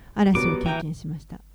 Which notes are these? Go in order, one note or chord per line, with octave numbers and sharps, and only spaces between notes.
F#3 G3 B3 D6
E3 G5 A#5 G6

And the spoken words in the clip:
嵐を経験しました。